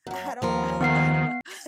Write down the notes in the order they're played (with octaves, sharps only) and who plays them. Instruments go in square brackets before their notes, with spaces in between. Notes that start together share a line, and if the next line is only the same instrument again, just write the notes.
[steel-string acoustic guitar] F#2 F#3
D#2 F3 A#4
[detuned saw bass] D#3 [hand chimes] B3 F#5 C7